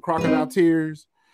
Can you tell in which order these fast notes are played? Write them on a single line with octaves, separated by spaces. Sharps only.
B4 A#4 C4 D#4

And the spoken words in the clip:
crocodile tears,